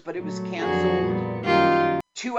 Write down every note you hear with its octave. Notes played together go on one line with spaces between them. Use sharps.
A#2 F#3 A3
F2 D3 F#3 A#3 F#4 G#4
A#2 G3 B3
F#2 D#3 G3 A#3 F4 G4